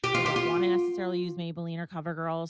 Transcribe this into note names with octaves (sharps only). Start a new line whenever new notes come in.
G4
F4
G4
F4